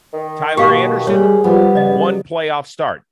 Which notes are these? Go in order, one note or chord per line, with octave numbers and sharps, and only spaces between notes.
D#3
B2 A#3 G4 F5 C#6
G3 G#4 C#5
F3 G3 B3
C#3 D5 D#5